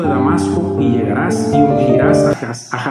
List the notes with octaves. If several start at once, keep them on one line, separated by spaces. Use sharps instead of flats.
G2 G5
G2
G2
A#2
A#2
A3
D2 F5
D5
C3
D#5
D2
D5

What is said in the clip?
de Damasco, y llegarás y ungirás a